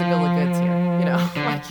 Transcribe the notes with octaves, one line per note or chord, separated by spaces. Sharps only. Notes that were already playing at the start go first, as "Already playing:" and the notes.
Already playing: F3
D3